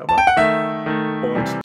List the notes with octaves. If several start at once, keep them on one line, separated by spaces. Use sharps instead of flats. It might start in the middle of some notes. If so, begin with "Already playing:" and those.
A5
G5
F#5
D#3 A3 E5
D#3 A3
C3 E3 G3